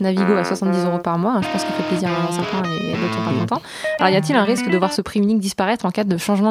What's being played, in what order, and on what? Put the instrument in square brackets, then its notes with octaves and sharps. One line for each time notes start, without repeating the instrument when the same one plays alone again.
[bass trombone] F2
F3
[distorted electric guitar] D#4 F4
F3
G#3 E4
D#5
A2
[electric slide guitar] D#5
D4
D#3
F#3
G3
B3
E4
D4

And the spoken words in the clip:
Navigo à 70 euros par mois. Je pense qu'il fait plaisir à certains et d'autres sont pas Mm. contents. Alors y a-t-il un risque de voir ce prix unique disparaître en cas de changement